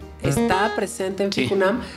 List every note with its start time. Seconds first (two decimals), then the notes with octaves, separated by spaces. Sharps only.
0.25 C#3
0.37 A#3
0.51 G#4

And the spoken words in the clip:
está presente en Ficunam,